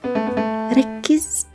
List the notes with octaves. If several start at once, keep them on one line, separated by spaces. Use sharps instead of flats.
B3
A3
B3
A3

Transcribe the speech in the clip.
ركز